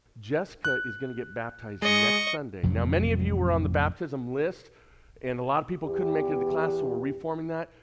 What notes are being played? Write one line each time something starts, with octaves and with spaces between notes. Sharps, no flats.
F#6
G#3 D#5 C#6
A1 F2 C3 F#3
E2 G4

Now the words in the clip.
Jessica is going to get baptized next Sunday. Now, many of you were on the baptism list, and a lot of people couldn't make it to the class, so we're reforming that